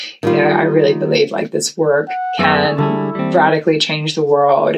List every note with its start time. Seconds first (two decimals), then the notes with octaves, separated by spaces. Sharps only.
0.23 D#3 G3 F4
2.08 F#5
2.39 F#2 B3 G#4 E5 C#6
2.78 D3 G3 E4 G#4 A4
3.15 G3 C4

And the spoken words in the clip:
you know, I really believe like this work can radically change the world.